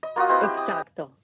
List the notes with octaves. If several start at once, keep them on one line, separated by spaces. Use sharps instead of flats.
D#5
A#3 F4 F#4 D#6
C4 E4 B4 D#5
G4
D#6